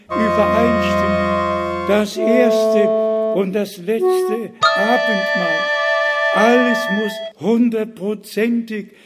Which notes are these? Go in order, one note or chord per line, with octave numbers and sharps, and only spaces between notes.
F2 G3 F4 C5 D#5 C#6
A3
F#4
D5 E5 A5 D#6 F6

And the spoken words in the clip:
übereinstimmen. Das erste und das letzte Abendmahl, alles muss hundertprozentig